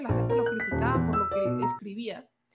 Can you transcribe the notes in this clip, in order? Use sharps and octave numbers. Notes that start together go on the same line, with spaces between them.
A#1
A#4
F#6
B6
D#1
E2
E6
D5
B2
A#5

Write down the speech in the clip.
la gente lo criticaba por lo que escribía,